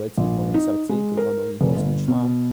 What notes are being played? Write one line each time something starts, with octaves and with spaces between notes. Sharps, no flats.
A#1
D#4
G#3
A#4
F1
G1
B2